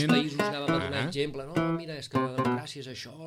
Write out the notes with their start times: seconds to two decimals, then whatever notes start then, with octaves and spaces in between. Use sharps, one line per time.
0.09 B3
0.39 G#3
0.68 E3
1.56 E3
2.15 C3
2.38 C3
2.45 B2